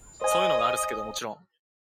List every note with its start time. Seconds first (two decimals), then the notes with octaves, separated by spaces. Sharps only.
0.22 C5 D#5 G#5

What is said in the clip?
そういうのがあるっすけど、もちろん。